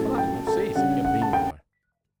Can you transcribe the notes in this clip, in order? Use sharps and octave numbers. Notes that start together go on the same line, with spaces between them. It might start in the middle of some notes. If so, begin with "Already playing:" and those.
Already playing: A2 F#3 C#4 E4 A4 A5
G5
A4 A5
C#3 G3 D4 F#5
F#5
A5
G5